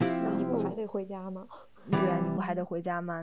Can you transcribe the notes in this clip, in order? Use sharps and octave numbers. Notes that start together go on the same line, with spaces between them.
C3 F3 C4 E4 G4
C3 E3 G3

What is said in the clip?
然后你不还得回家吗？对啊、你不还嗯得回家吗？